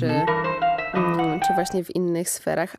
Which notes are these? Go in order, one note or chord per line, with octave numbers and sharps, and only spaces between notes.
A4
G2 E3 A#4
C5
F5
E5
G2 E3 D#5
F#5
G5